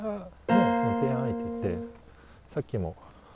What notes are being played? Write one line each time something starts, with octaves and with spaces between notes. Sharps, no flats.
A#3 C5